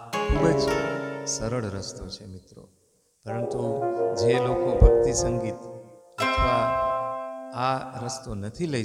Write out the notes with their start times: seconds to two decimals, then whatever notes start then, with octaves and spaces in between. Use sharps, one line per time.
0.13 G#3 C#5
0.36 C#3 G3 E4
0.67 A4 A#4
3.28 G3
3.41 C#2
3.62 C#3
3.81 F4
3.97 F#2
4.16 A#2
4.33 B3
4.48 F3
4.66 G2
4.81 A#2
5.18 F3
6.18 C4 E5 E6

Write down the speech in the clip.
ખૂબ જ સરળ રસ્તો છે મિત્રો. પરંતુ જે લોકો ભક્તિ સંગીત અથવા આ રસ્તો નથી લઈ